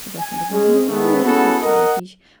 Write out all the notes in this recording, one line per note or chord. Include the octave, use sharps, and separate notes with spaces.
G#5
G#3 C#4 G#4
D#3 G#3 A3 B3
B3 C#4 E4 F#4 G#4 A4
A#4 D#5 F#5